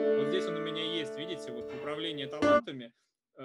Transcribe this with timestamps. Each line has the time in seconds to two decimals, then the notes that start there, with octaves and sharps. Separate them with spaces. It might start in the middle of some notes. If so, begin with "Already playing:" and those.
Already playing: A3 D4
2.42 D4